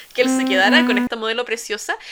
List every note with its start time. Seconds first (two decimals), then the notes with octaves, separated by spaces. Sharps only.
0.20 C4
0.64 B3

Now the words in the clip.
Que él se quedara con esta modelo preciosa